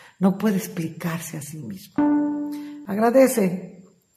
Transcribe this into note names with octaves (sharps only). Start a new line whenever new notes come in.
D4